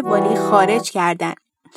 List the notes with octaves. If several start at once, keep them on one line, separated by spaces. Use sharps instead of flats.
E3 G3 F#4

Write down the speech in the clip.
والی خارج کردن.